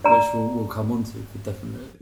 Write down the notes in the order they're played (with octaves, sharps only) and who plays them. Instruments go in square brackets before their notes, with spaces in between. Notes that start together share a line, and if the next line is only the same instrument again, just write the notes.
[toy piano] D5 A#5